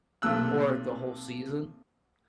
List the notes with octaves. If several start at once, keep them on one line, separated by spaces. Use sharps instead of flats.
B1 C3 A3 A#3 E6 F#6